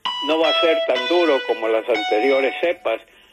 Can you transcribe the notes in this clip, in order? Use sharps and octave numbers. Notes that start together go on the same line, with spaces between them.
B5
E5
B4
F#5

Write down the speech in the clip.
no va a ser tan duro como las anteriores cepas.